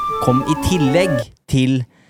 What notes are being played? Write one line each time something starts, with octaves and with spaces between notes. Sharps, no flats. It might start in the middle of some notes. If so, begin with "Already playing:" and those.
Already playing: D6
A4
D4
C#5 A5
B5
C#4 A5
A4 G#5
C#4 F#5
C#5 D5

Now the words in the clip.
kom i tillegg til